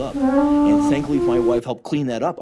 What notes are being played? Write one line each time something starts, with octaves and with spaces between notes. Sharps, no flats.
C#4
C4
C#4
D4
F4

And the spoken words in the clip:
up. And thankfully, my wife helped clean that up.